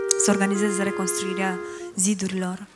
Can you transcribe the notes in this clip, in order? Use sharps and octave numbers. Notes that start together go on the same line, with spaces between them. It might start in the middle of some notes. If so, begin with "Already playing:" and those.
Already playing: G4 A#4
F4 G#4
F4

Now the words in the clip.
să organizeze reconstruirea zidurilor.